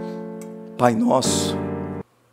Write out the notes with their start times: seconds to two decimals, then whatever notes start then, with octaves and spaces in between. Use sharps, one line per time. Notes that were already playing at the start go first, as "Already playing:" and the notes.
Already playing: F3 A3 C#4
1.24 F#2 D3 G3 A#3